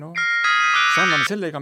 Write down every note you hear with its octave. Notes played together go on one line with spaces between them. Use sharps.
F6 A#6 C7 D7
D#6 F6 G#6 B6 C7 D#7
G6 D#7
D6 E6 F#6 D7
G6 C#7
A6 G7